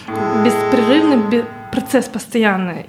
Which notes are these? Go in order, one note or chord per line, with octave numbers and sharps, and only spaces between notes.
A2 G#3 A4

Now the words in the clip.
беспрерывный процесс постоянный.